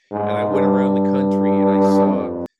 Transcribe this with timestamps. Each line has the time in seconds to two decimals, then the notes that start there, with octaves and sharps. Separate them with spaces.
0.11 G#2
0.50 G2
2.06 F2